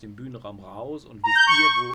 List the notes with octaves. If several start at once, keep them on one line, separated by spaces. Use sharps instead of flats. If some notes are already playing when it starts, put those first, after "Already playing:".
A#5
G6
C#6